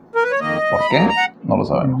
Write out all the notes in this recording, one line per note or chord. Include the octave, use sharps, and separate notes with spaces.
A#4
B4
C#5
F2 D#3 A#3 D#5
B5
D#2 C#3 F#3 A#3 A#5
A#5
F#5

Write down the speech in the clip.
¿Por qué? No lo sabemos.